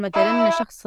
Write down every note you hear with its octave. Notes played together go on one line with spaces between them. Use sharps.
E4